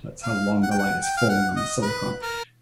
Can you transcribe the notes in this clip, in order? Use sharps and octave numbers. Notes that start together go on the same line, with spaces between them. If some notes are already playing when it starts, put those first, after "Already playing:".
F5
F#5
G5
F#5
G5
F5
F#5
D#5
B4
A#4